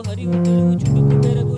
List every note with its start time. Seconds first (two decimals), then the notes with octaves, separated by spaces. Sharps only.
0.22 F3
0.78 C#2 A#2